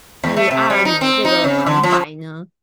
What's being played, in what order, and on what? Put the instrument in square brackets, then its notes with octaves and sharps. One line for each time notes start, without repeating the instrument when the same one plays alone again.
[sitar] E2
A3
C3
G3
D#4
C4
D#4
C#3
D3
F3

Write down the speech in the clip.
就是阿尔米的这个旁白呢，